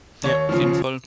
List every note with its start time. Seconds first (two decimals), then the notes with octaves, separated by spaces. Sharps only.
0.24 D#2 C#5
0.49 C#3 F3